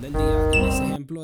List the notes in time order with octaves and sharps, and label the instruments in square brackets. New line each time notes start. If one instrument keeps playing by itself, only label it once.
[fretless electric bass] D1 G1 [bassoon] D#3
[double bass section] B2 G3 C4 [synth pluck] E7